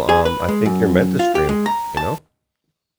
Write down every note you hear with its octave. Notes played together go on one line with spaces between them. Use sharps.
G#4
B4
G#3
F#2
F4
G4
G#3
A#5
A5